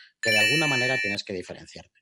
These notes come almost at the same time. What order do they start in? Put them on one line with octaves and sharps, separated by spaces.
A6 D7 F#7 E7 A#6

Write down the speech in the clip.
que de alguna manera tienes que diferenciarte.